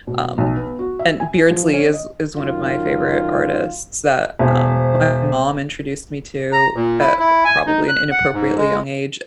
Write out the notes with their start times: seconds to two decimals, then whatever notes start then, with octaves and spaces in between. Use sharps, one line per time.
0.07 B2
0.38 B1
0.57 B3
0.79 F#4
0.99 E5
1.20 G#5
1.50 F3
1.73 C#4
1.93 D#5
2.37 F#2 D#3 F4
4.39 E1 C5
6.53 A#5
6.75 A#2
7.00 E4
7.19 E4
7.45 G#5
7.67 D#4
7.88 F#6
8.11 F#5
8.33 G#2
8.57 G#3